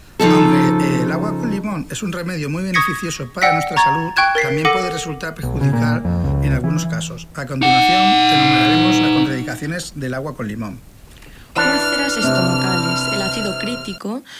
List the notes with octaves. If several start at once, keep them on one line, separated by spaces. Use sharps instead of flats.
C#3 F3 D#4 A4
C#6 D#6 G#6 A#6 B6 C#7
D5 F#5 G5 E6 A#6 B6
A#5 C#6 G#6 A6
G5 C#6 F#6 G#6 E7
A#4 A6 B6 C7
A4 F#5 D6 A#6 D#7
B1
C#3
A#2
F2
C#2
E3
D#4 F#5
E3 D4 F6
C3